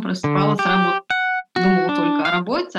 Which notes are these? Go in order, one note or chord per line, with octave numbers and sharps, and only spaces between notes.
D3
G4
F#5
F#4
D4
F5